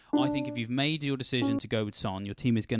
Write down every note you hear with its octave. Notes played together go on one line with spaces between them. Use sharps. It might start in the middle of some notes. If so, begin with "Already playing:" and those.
D4
C#4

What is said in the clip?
I think if you've made your decision to go with Son, your team is going